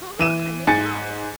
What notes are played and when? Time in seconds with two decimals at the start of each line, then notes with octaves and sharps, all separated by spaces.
0.19 E3 D#7 E7
0.67 G#2 G#5 A6 C#7